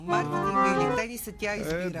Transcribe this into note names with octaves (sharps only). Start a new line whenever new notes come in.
D3 F4
G3 F4
G4
C4 G4
D3 G#4
B4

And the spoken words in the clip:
Маркетинга или тениса тя Е, избира.